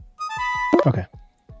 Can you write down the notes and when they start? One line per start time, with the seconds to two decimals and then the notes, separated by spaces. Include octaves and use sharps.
0.20 D#6
0.29 A5
0.39 B5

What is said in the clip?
Okay.